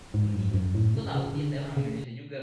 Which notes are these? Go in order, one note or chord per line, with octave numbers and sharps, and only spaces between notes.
G#2
F#2
F#2
A2
C#3
C#3
D3
C#3
C#3